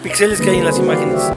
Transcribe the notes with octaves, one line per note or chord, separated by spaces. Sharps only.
D#5
D3 D#3 F#3 G3 A#3 B4
G#4 B4 C5
A#3 C4 F#4
D#3 E3 F#3 G4 D5 F5
G4 C#5 E5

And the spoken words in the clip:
píxeles que hay en las imágenes.